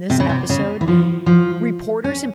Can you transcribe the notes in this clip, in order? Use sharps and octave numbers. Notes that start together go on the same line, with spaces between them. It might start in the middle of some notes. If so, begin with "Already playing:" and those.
C3
C#3
C3
C#3
E3
F3
F3
C#4